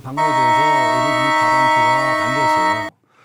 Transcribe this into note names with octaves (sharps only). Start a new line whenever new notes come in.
D#4 E5 A#5 C#6